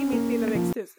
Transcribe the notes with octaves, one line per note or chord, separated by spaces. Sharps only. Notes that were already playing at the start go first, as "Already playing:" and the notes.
Already playing: C#4
A#3
F3